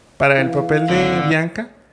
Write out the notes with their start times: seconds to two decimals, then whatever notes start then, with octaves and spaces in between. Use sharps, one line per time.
0.38 E3 F5
0.89 G#1 D3